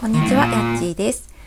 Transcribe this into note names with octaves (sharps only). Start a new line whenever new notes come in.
D#3
A2
G2
A#2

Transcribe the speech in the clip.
こんにちは、やっちーです。